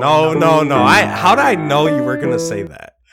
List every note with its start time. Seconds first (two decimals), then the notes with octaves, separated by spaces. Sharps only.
0.35 D3
0.75 G#1
1.85 D4
2.24 E3